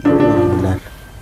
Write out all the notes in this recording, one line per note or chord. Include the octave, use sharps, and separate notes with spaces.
G2 D3 F3 D4
D4
A#2 F3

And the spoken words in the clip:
Gitu. Hmm, benar.